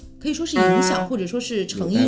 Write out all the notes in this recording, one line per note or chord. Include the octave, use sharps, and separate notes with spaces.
F#3